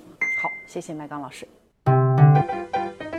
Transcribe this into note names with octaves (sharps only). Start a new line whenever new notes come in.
C7
C3
D3